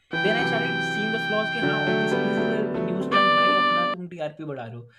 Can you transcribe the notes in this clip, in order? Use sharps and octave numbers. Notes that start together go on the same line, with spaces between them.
E3 G5
F#3
C3 E3
D3 F#3
F#3 A3
G3 B3
F#3 A3
F#3 A3
C4
G3 B3 D5
B3 D4